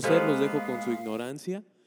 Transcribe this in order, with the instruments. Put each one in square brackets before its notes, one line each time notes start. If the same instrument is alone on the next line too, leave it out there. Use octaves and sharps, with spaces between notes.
[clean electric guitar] G#3 A#3 B3 [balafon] G4 A4 C5 [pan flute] F5